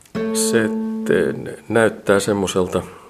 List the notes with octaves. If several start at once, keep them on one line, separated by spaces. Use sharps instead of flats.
A3 A4 C#5